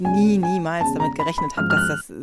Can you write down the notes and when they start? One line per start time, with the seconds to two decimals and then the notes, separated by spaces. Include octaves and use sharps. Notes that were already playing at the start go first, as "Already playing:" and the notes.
0.04 E1 E2 C#3 G#5
0.43 G#5
0.80 E1 E2 C#3 A5
1.00 A#5
1.19 B5
1.38 B5
1.57 G#1 G#2 F3 F6
1.70 F6
1.77 F#6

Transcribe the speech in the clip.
nie, niemals damit gerechnet habe, dass das